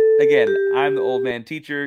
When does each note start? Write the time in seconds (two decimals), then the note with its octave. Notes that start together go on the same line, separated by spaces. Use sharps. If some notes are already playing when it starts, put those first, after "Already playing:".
Already playing: A4
0.47 G4